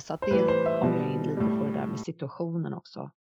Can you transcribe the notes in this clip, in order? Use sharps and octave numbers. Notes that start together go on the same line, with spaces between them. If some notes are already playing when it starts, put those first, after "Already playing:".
C5
A2 E3 G3 B4
C5
E5
B2 G3
A2 G3